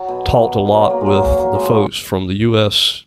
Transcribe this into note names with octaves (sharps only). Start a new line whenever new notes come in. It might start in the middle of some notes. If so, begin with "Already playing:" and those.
Already playing: F#3
B2
F#3 A#3
F#3 A#3
G#3
F#3 A#3
F#3 A#3
F#3 A#3
G#3 B3
F3
F#3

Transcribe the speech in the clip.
talked a lot with the folks from the U.S.